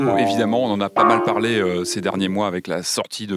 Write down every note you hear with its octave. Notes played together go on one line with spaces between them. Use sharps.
G2
D#4 F4 G4 A4 C#5 D#5